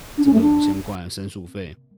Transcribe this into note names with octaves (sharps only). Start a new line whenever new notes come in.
D4
C#4
A3
D4